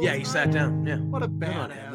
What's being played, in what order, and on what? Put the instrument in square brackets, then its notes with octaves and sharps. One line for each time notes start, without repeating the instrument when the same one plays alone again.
[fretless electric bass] B2 D3 G#3
[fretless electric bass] G#2 C3 G#3 [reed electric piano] D#3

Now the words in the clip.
Time. Yeah, he time? sat down. Yeah. What a badass! him.